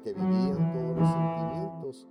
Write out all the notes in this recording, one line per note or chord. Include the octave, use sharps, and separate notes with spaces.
F#3
E3
E3